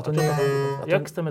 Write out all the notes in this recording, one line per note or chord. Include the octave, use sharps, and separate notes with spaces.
F#4
D3
C#3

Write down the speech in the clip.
to a čo nie, sa potom stane? Jak chceme